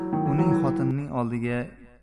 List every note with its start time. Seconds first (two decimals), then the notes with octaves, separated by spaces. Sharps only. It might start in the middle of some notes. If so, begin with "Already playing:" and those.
Already playing: E3 F#3
0.13 D#3
0.26 E3
0.38 F#3
0.51 E3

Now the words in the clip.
uning xotinining oldiga